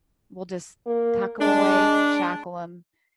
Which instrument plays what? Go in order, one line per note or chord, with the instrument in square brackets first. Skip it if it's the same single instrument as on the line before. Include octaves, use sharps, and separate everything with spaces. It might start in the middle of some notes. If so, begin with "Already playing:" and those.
[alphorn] A#3
[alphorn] G#3 [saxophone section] D4